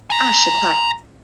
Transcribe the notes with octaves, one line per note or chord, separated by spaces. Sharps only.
G#5 A#5